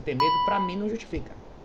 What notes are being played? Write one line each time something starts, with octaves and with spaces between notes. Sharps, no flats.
B5